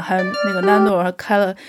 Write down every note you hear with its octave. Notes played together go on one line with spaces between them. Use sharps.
D5
F6
G4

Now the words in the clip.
还有那个 Nando 还开了